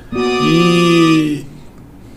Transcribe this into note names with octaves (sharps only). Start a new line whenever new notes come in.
A#3 B3 F#4 D5 D#6